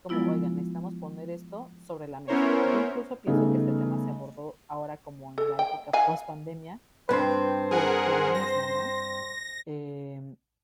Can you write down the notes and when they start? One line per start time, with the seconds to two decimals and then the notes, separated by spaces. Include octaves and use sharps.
0.09 F3 F#3 G#3 B3 E4 F4
2.28 B3 C#4 E4 A#4 C5 C#5
3.26 C#3 G3 A3 B3 D#4
5.38 A4
5.59 G5
5.93 F5 F#5 G#5
7.09 G2 C4 B4 C5 C6
7.71 G#4 A#4 F#5
8.35 A#6